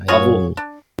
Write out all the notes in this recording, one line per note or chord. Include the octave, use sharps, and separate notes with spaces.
F4 F#4 G#4 C#5
D4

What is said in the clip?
Bravo. oui.